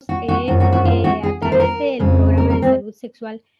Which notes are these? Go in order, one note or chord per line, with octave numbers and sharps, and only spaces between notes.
F#4
F#4
F#2 F3 G#3 F#4
F#4
F#4
F4
F#4
G#4
A#4
C5
A#4
F2 C#3 G#3
A#4
A#4
C4